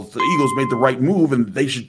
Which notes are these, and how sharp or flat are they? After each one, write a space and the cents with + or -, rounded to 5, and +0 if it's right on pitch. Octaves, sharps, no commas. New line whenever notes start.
C6 -15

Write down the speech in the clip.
The Eagles made the right move, and they should.